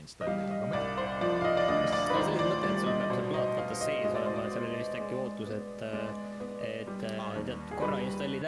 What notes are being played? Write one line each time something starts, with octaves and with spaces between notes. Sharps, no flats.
D#5
G3 F5
D#5
C2 D5
C5
F3 D5
F5
D#5
D5
D2 D#5
D5
B4
D#3 C5
D5
G3 D5
D#5
B2 C5
D#5
B3 F5
D#5
G#3 D#5
D5
C5
D5
B3
G#3
B3
G#3 D5
B3
G3
D#2
G#4
G3 B4